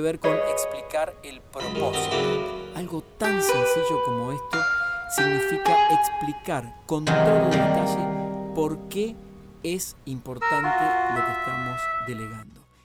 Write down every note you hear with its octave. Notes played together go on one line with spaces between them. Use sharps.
G#4 B4 C#5 D#5
C#2 F#2 B5
G2 D#3
D2 B3 C4 A#4
C#3 F#3 A#3 D4 E4 B4
G4
B4
F5
G4
G#4
C3 D#3 E3 F#3 G#3 D#4
D#3 G3 A#3
A#4 E6
F4 F#4
E5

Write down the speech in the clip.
ver con explicar el propósito. Algo tan sencillo como esto significa explicar con todo detalle por qué es importante lo que estamos delegando.